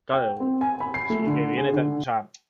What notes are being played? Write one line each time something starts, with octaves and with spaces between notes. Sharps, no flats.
G5
C4
G#5
B5
C7
A3
D3
G#4
D3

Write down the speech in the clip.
Claro, es- y que viene, o sea,